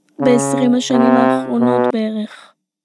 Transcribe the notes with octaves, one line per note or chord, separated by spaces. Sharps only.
C#3
C3
B2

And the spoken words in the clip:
ב-20 השנים האחרונות בערך.